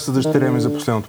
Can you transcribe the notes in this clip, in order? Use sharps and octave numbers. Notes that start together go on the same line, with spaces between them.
F2
D#3
D3